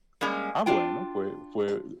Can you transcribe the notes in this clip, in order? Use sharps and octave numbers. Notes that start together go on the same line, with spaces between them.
G3 G#3 A#3 C#4
D4 F4 G5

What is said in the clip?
Ah, bueno, pues, pues